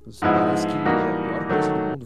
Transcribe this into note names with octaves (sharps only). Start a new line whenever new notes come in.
G#2 F3 G#3 B3 E4
E3 G3 A#3 D#4 F#4
D#3 F#3 A3